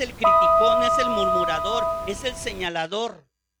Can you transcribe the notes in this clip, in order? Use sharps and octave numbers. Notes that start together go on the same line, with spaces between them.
E5 B5 D#6